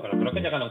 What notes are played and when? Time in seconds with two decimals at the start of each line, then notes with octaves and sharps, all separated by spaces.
0.12 F#3 A3 D4 F4
0.32 F2